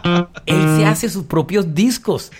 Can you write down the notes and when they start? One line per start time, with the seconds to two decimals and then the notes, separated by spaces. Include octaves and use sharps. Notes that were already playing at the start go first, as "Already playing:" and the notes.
0.05 F3
0.50 D#3